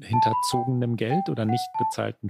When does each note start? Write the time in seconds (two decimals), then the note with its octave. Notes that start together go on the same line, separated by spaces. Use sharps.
0.13 A5
0.33 B5
0.52 G5
1.10 G5
1.49 F#5
1.74 A5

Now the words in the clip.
hinterzogenem Geld oder nicht bezahlten